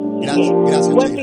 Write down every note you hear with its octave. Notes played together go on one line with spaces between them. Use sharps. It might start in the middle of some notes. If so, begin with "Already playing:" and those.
Already playing: A2 G3 D4 G4
F3 A#3 D4 G4 A#4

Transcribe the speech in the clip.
Así Gracias, que gracias, buen Sheila.